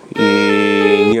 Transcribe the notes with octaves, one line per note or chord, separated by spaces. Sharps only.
A#4
A4
G#4